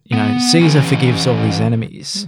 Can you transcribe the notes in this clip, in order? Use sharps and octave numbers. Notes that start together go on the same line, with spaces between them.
B3
E3 C#4 G4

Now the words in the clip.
You know, Caesar forgives all his enemies.